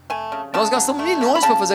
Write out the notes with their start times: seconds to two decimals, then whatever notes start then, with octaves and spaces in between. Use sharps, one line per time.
0.10 A3 G#5
0.32 C#3
0.54 C#3 A5
0.76 F#3
0.99 A3
1.21 C#3
1.35 B5
1.43 C#3 A5